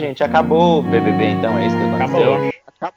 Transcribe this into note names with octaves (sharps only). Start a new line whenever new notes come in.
F2 F3 A#3
G#2 D#3 F#3 C#4 F#4
G#2 F3 A#3 F4 A#4
C#3 G#3 C#4 G#4 B4